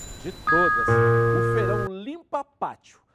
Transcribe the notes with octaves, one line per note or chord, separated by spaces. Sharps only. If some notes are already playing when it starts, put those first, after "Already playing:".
D#6 G#6
A#2